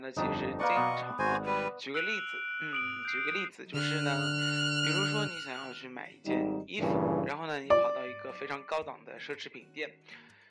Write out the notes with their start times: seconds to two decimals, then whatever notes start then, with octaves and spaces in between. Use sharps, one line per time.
0.17 G1 F2 D4 D#4
0.59 A#3 B4 D5 D#5 C#6
0.76 B2 B3 D5 F5
1.19 G#1 F#4 C5 G#5
1.46 G3 B4
1.94 E6 F#6 D7 F7 F#7
2.73 D#6 D7 F#7
3.05 G6 C7
3.74 D3 F6 F#6
6.26 G#1 G3 D#4
6.80 G#1 G2 A#2 C#3 E3
7.70 D5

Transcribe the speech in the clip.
那其实经常啊，举个例子，嗯，举个例子就是呢，比如说你想要去买一件衣服，然后呢，你跑到一个非常高档的奢侈品店，